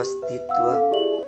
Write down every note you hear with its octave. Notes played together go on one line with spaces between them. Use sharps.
G4
B4 E5
F5 F#5 E6
A4 F5
E4 G4 G#4 D5 E5 F#7